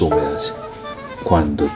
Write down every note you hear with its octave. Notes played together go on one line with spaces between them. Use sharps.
A4 E5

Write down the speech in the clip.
húmedas. Cuando